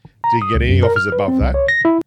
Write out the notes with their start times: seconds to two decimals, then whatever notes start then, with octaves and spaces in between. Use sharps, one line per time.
0.24 A#5
0.42 D#6
0.55 C#2
0.69 F#2
0.83 A#4
0.96 F6
1.12 B4
1.28 C4
1.41 C2
1.54 C#5
1.68 A#6
1.85 E4